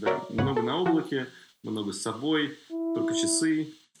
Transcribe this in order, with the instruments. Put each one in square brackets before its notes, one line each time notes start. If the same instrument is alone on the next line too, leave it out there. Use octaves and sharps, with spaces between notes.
[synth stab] F#4 A#4 C#5 D5 E5
C#2 G#2 B4 C#5 F#5
A4
F3 F#4
[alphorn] E4